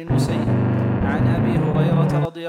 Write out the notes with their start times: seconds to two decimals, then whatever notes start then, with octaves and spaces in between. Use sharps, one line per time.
0.10 B2 D3
0.28 A2 C#3
0.47 G2 B2
1.01 F#2 A2
1.19 G2 B2
1.37 A2 C#3
1.55 C#3 E3
1.74 D3 F#3
1.91 D3 F#3
2.10 D3